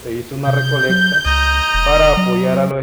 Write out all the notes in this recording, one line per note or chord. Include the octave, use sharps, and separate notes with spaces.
C3 G6
F#3
C#2 D#5 A#5
E1
F#3